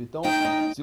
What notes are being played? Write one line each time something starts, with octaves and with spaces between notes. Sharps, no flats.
D#4 G5
D#4